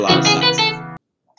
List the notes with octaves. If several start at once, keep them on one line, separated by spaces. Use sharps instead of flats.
C#3 E3 B3 F#4
G#4
B4
A4